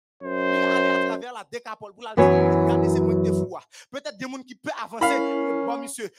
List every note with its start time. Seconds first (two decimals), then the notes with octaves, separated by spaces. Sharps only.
0.23 F#2 C5
2.17 F#2 E3 F#3 B3 C#5
5.01 C#4 E4 A#4 F5 B5